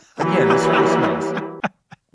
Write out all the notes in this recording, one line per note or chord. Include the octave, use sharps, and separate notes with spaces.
E3 F#3 G3 A#3 G4 B4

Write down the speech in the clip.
Again, this really smells.